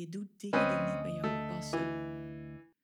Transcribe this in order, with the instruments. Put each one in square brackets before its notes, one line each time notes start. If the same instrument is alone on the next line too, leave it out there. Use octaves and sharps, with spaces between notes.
[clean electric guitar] D2 D#5 [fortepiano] C4 C#4 B4
[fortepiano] A3
E3